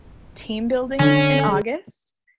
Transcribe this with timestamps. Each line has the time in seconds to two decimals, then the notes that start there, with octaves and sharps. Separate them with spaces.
0.99 D3 C#4
1.48 G#3